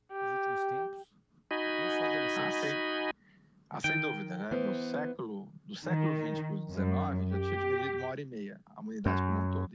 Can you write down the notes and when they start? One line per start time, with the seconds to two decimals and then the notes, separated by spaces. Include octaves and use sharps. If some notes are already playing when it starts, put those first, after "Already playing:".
0.12 G4
1.51 D#4 F#4 D#5 G#5 B5
3.84 D#3 G5
4.51 E3 B3 C5
5.84 D#3
6.72 F#2
7.31 G4
9.06 F#2